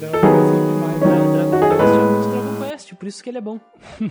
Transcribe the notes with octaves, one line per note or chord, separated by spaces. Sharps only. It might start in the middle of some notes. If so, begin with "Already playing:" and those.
A4
D#3 F#3 B3 G#4
D#3 F#3 C#4
F#4
G#4
A4
A2 G#3 B3 B4